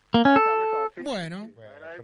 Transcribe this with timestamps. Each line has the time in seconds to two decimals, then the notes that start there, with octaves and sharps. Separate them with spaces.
0.14 A#3
0.25 C#4
0.36 A4